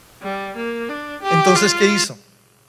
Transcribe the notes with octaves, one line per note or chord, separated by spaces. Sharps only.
G3
A#3
D4
G4
F4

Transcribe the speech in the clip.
Entonces, ¿qué hizo?